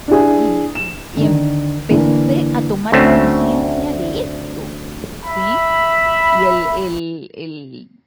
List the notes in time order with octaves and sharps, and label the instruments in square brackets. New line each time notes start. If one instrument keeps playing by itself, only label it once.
[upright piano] D4 E4 G#4
E7
D3 D#3
D3 E3 A#3
[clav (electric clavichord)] D2 A3 C4 C#4
[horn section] E5 B5